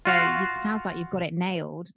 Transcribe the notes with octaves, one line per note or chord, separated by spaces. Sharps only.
F4 F#4 F5